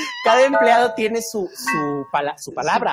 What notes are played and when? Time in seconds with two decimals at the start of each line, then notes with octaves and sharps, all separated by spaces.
0.26 A5 B5 D#6 G6 F7 G7
0.53 C#5 E5 A5 D#6 F#6
1.66 A#5 C#6 G6 A#6 B6 E7